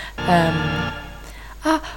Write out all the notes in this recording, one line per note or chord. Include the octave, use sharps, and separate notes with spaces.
F2 A#2 D3 A4 G#5 F6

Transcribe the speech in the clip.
um, ah,